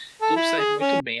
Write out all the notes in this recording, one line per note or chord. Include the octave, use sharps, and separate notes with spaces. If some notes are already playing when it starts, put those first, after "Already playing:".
A4
E4
G#4
C#4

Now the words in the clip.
tudo serve muito bem.